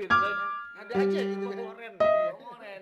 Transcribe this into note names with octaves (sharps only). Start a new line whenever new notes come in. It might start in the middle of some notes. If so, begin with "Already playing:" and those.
D6 F6 G#6
G3
D#5 E5